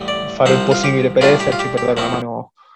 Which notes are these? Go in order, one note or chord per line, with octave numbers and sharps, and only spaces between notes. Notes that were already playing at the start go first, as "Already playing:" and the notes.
Already playing: A1 A2 G3
D5
C2 C3 F3 C4 C5
F4
G4
A2 G3 D4 F4
G4
F4
G4
G4
A2 F3 C4